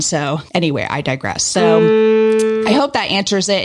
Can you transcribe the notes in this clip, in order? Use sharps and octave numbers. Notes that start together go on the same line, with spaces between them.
A3 A4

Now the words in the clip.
So anyway, I digress. So I hope that answers it.